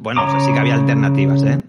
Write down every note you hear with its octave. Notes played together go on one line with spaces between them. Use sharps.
C#3 C#5 A#5 D6